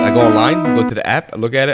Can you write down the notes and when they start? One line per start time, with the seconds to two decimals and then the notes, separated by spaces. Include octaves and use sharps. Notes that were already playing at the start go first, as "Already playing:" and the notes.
Already playing: B3 E4
0.21 D#4
0.65 B3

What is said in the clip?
I go online, go to the app, I look at it.